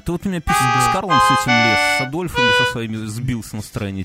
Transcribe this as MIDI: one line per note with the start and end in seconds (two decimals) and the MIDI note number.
0.49 0.94 67
0.49 0.94 68
1.10 1.41 68
1.10 1.41 72
1.10 1.41 84
1.48 2.02 62
1.48 2.02 78
2.36 2.67 71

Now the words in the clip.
Ты вот меня пис... да. с Карлом с этим лес, с Адольфами со своими сбил с настроения.